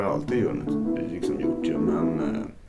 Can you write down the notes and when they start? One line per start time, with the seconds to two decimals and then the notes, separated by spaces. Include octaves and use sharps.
0.09 D3
0.28 B2
0.47 D3
0.67 A3 D4
0.85 B3 E4
1.23 D4 F#4
1.42 B3 E4
1.62 B3 E4
1.75 A3 D4
1.87 D4 F#4
1.99 B3 E4
2.19 A3 D4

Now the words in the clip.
det alltid gjort, liksom gjort ju. Men, eh,